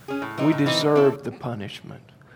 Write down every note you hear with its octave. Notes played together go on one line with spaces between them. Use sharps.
C#4 G#4
A2
E3 C4 D#4
A2
E3 C4 D#4
G#3
C4 E4 A4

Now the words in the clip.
We deserved the punishment.